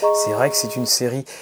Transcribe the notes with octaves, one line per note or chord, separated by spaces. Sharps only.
G#4 D#5 A#5 C#6